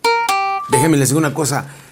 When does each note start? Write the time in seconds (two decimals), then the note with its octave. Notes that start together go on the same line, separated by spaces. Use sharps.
0.04 A#4
0.29 G4
0.73 A4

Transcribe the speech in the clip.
Déjenme les digo una cosa.